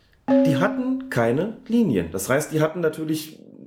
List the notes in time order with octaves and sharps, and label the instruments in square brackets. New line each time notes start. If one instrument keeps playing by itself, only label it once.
[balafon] C4 C#5